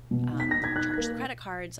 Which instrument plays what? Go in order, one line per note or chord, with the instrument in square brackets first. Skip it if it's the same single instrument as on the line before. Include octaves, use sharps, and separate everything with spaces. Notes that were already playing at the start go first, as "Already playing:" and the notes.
[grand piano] B2
D#4
B6
D#4 A#6
G#6
D#4 F#6
A#3